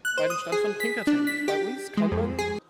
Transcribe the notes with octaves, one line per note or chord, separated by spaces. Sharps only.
F#6
C5
D#6
G#4
B6
D4
B6
G4
G#3
F2
G#4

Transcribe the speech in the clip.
Bei dem Stand von Tinkertank. Bei uns kann man